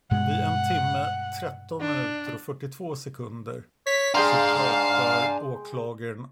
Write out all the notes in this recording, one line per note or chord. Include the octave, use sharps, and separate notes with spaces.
G2 B2 G#3 F#5
D4
C#5 B6
G#3 D4 F5 G5 G#5 A#5 C6